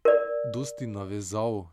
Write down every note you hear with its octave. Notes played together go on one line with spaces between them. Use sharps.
A#4 D5